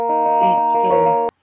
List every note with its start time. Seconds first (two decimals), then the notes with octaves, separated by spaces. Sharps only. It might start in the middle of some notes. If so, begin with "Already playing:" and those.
Already playing: A#3
0.09 D#4
0.26 D#4
0.42 A#3
0.57 D#4
0.74 A#3
0.90 A#3 C#5
1.06 A#3